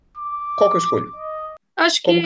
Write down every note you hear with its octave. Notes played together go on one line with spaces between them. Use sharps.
D6
D#5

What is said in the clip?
Qual que eu escolho? Acho Como que...